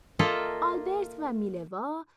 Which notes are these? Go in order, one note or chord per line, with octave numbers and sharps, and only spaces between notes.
A#3 F4 A4 D#5 E5